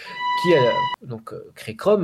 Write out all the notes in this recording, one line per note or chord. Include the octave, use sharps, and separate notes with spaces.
B5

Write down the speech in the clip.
qui a donc euh, créé Chrome.